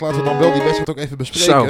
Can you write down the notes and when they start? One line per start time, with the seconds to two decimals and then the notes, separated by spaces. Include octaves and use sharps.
0.10 C#3 G#4
0.26 B3
0.43 C#4
0.60 D#4